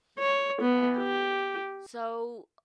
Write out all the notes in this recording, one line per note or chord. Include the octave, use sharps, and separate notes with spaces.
C#5
B3
G4